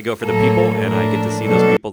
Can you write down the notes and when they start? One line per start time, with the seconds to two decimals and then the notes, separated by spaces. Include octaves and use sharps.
0.22 A2 F#3 A#3 A4
0.82 A2 F3 A3 D4 A#4
1.42 B2 F#3 A#3 D4 A4